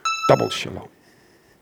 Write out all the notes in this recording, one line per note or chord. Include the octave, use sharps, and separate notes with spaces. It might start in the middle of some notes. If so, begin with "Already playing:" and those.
E6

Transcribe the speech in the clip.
double shalom.